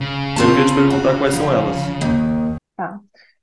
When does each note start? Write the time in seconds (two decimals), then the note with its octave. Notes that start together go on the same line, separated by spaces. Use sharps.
0.01 C#3
0.36 C4 F4 A5
0.90 F#4
1.33 F3
2.01 D#2 D#3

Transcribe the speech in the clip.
Daí eu queria te perguntar quais são elas. Tá.